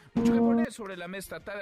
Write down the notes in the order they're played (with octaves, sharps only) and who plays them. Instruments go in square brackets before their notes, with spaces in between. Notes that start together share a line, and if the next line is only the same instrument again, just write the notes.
[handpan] A#3